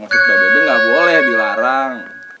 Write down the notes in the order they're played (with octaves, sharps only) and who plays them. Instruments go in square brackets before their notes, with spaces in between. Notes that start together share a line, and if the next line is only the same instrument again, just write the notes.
[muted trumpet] C#5 [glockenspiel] F#6 G#6 C#7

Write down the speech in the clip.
masuk PBB nggak boleh dilarang